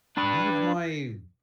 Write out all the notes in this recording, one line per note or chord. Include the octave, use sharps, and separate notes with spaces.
D4 B4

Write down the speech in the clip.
leave my